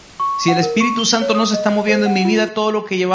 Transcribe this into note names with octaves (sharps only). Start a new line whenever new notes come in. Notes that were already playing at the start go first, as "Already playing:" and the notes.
C#6
F#5
A#4
C#6
G7
C#5
D#6
D#5
C5
F#5
F4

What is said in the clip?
Si el Espíritu Santo no se está moviendo en mi vida, todo lo que yo